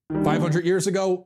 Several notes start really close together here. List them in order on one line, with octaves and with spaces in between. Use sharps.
D#3 G3 D3 A#3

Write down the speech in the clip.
500 years ago?